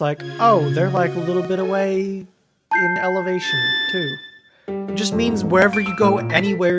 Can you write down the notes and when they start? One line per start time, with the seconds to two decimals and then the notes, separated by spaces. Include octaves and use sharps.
0.15 C#3 F4 G#6
0.84 F#4 D#5
1.55 A4 G#5
2.71 A5 G6 C7
3.44 A6
4.68 G3
4.88 G3
5.12 F2
5.28 G#2
5.43 E1
5.58 F5
5.73 D7
5.86 E6
6.01 A2
6.17 A#2
6.30 B6
6.46 A4